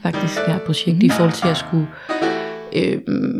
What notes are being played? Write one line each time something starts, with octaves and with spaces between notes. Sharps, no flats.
D#3 G3
A3 D5 E5 F#6
A1 A2 D#5 G#5
D#2 C3 F5 D6
D#4 E4 F#4 D#5
E3 A3 E4 F#4 G4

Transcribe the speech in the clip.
faktisk, her projekt, mm. i forhold til at skulle øh,